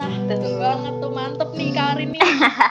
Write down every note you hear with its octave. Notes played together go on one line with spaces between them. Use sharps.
B2 G3 B3 B4
A4
D2 C#3 G3 B3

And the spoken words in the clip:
Nah, betul banget tuh. Mantep nih Karin nih.